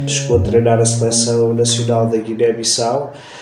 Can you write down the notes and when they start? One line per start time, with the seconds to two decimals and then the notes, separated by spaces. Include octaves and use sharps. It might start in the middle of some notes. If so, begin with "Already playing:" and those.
Already playing: C#3
0.34 F#2
0.45 G#2
0.56 A#2
1.11 A#2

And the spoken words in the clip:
Chegou a treinar a seleção nacional da Guiné-Bissau.